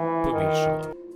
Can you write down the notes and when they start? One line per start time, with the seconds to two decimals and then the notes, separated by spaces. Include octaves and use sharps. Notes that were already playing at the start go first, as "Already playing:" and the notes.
Already playing: E3
0.32 D#3